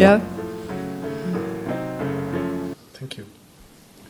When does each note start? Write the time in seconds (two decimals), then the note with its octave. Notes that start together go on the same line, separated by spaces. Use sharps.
0.04 F#1 F#2 F3
0.37 A2 F3 A3
0.68 C#3 F#3 A3 C#4 F#4
1.02 D#2 C#3 A3 C#4
1.34 A1 A2 F#3 A#3
1.66 C3 F#3 C4 D#4
1.99 F#1 F#2 C#3 A3
2.32 F#2 F3 A3 C#4